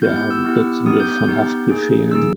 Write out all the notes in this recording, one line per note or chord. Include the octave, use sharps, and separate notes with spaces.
B3 E4 G4 G6
G6
E6
B3 E4 G4
B3 D#4 G4 D#6
G6
G6
B3 D#4 G4
A#3 D#4 G#4
A#3 D#4 G#4 E6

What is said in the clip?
Wir haben Dutzende von Haftbefehlen